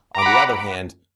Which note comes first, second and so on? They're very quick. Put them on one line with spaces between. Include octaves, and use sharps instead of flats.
A#5 D6 B5 F#5